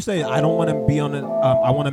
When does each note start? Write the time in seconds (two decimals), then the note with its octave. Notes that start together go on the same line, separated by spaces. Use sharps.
0.16 C3 F3 A3
1.22 E3 B3 D4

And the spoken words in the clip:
say, I don't want to be on it. Um, I want to